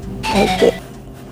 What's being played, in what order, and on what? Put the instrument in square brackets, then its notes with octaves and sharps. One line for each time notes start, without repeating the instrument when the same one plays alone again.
[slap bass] B1
[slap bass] B2 [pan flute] A5
[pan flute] G5
[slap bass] F#3 [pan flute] F#5
[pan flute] E5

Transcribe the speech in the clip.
炊いて、